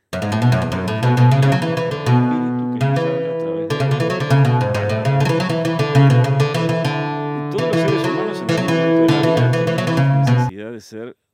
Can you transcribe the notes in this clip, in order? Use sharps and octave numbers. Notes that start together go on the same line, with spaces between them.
F#2
G#2
A2
B2
F#2
E2
F#2
A2
B2
B2
C#3
C#3
F#3
E3
E3
D3
B2
C#3
E3
D3
C#3
D3
E3
F#3
D3
C#3
B2
G#2
G#2
A2
C#3
D3
F#3
E3
F#3
E3
E3
D3
C#3
B2
C#3
D3
E3
E3
D3
E3
E3
D3
F#3
E3
F#3
E3
D3
E3
B2
E3
E3
F#3
E3
C#3
B2